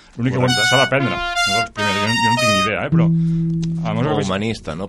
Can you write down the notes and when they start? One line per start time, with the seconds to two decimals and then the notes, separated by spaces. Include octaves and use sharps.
0.48 F#5
0.99 F4
1.36 F5
1.78 D#4
2.07 A#5
2.38 D#5
2.92 E3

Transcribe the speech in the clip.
L'únic que s'ha d'aprendre. No és els primers, jo, jo no tinc ni idea, eh? però... A O humanista, no?